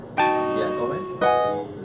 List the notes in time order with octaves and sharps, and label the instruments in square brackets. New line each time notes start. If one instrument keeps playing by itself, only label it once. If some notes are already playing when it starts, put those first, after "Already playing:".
[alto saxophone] D#4 [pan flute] F#4 [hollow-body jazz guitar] G5 A5
[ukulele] B4 F#5 G#5 [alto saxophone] D#5